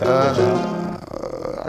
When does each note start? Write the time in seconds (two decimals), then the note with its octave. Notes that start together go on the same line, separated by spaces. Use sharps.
0.04 F3 F#4
0.21 B3 G#4
0.38 F3 F#4
0.55 G#3 F4
0.72 F3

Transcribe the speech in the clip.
توجهها؟ آه،